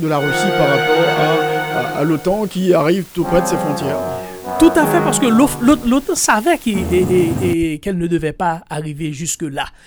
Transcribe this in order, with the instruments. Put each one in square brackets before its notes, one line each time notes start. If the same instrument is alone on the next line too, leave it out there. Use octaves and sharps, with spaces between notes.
[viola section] D#3 F3 A#4 F#5
[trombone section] C#3 F3 G3 C4 C#4
F#2
F#2 B3
D#3 F#3 G#3
B2 D3
[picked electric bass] E2 F#3 A3
F#2 B2 D3
G2 B2 C4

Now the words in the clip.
de la Russie par rapport à l'OTAN qui arrive tout près de ses frontières? Tout à fait, parce que l'OTAN savait qu'elle ne devait pas arriver jusque-là.